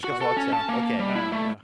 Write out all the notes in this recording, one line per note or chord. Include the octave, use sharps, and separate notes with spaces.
F#4
A4
C#4
A5
A#3
G3
E4
A3